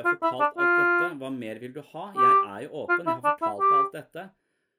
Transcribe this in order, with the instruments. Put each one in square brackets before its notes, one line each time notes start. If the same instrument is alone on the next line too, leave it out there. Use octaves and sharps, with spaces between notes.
[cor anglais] F4
E4
D4
F4
G4
F4
E4
D4
E4
G4